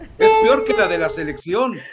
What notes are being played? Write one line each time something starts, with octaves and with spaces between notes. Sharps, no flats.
A4
G#4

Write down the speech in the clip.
Es peor que la de la selección.